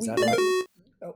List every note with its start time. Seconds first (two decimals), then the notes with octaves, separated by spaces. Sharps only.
0.17 F#4
0.23 D5
0.28 F5
0.33 A#4
0.38 F#4